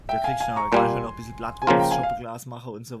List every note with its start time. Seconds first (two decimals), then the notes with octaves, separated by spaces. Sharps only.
0.09 E5 G5
0.24 F5 G#5
0.40 F5 G#5
0.56 A#5 C#6
0.72 A#2 G3 A#3 G#5 C6
1.62 G#5
1.67 C#3 F3 A#3 F4 G5 A#5
1.79 G5 A#5
1.91 F5 G#5
2.03 F5